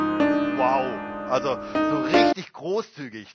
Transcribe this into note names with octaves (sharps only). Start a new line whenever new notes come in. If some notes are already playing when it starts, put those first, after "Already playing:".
Already playing: G#2 F3 G#3 D#4
D4
D#4
D4 F4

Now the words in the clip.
Wow. Also so richtig großzügig.